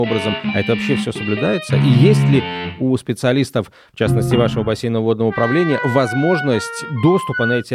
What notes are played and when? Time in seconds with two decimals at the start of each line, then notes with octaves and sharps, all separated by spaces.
0.04 G#4 E5
0.45 G#3 G5
1.16 G4
1.37 D#5
1.70 C#2
2.32 F2 A4
4.06 D#1 D#2 C3 F3 C4
4.31 A1 F7
5.31 G4
5.71 B4
6.04 F#5
6.52 A#4
6.97 C6
7.33 F#6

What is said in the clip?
образом. А это вообще все соблюдается? И есть ли у специалистов, в частности, вашего бассейнового водного управления, возможность доступа на эти